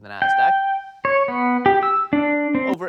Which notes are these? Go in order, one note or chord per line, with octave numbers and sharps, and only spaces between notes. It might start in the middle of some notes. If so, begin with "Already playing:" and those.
G5
C#5
B3
G4
E6
D4
C4